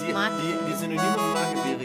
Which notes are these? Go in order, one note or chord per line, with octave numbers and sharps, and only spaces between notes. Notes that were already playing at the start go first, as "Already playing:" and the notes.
Already playing: E3 G#3 E4 B4 E5
C#5 F#5
G#4 C#5
F#4 B4
F#4 B4